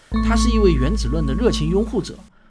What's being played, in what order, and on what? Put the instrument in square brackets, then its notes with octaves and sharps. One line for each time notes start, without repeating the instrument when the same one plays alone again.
[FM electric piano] A1 A3 C#6